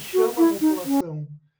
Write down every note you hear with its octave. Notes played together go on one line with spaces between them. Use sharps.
F#4
E4
D#4
C#4